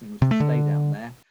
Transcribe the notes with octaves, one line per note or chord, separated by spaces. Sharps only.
C3
A3
D3